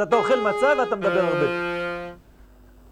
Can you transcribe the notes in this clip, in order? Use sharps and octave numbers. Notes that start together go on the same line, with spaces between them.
G#4
F3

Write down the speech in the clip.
אתה אוכל מצה ואתה מדבר הרבה.